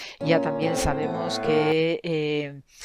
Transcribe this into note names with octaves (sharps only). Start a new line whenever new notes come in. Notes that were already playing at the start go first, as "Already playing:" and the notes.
A#2 C#4
A2 C4
A2 B3
A#3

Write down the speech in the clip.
Ya también sabemos que eh,